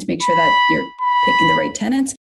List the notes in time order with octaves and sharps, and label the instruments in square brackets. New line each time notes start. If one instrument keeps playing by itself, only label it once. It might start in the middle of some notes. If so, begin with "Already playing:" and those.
[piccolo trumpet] B5
B5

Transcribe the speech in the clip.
to make sure that you're picking the right tenants